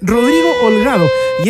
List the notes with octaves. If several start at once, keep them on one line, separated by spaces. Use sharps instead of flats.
B4
C5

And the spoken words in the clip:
Rodrigo Holgado, y